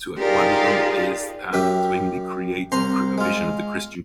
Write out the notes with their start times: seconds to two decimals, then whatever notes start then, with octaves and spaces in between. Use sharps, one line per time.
0.18 D#4 F4 G4 G#4 A#4 D5
1.53 F#2 G4 E5
2.72 C2 C5 A#5 C6
3.18 G#3 F4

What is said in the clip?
to it. One of them is that Zwingli creates a, a, vision of the Christian